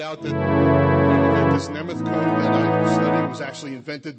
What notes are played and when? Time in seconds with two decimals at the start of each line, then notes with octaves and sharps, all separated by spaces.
0.19 F#2 C#3 E3 A3 E4
1.88 A2 E3 B3 D#4